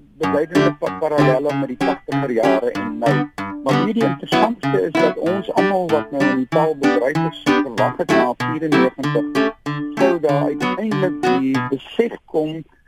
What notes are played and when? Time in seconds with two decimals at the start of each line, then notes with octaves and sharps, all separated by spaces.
0.23 F#2
0.55 D3 A3 D4 G4
0.86 F#2
1.18 D3 A3 D4 G4
1.49 C#3
1.81 F#3 C#4 G4
2.12 C#3
2.43 F#3 C#4 G4
2.75 G2
3.06 D3 G3 B3
3.38 G2
3.69 D3 G3 B3
4.01 C#3
4.32 F#3 B3 E4
4.63 C#3
4.95 F#3 B3 E4
5.26 A2
5.57 G3 D4 G4
5.89 A2
6.20 G3 D4 G4
6.52 E3
6.83 B3 D4 G4
7.15 E3
7.46 B3 D4 G4
7.78 B2
8.09 F#3 A3 E4 G4
8.40 B2
8.72 F#3 A3 E4 G4
9.03 D3
9.35 A3 C#4 G4
9.66 D3
9.97 A3 C#4 G4
10.29 D3
10.60 F#3 B3 F#4
10.91 D3
11.23 F#3 B3 F#4
11.54 B2